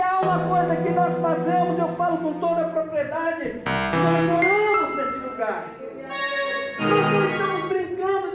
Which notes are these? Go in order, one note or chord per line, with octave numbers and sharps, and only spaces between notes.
E3 F3 G#3 B3
C2
E3
C7
E6
C#5 A#6
B2 D#3 G#3 D#5 F6 D#7
C#6 B6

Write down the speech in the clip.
há uma coisa que nós fazemos, eu falo com toda a propriedade, nós oramos nesse lugar. Nós não estamos brincando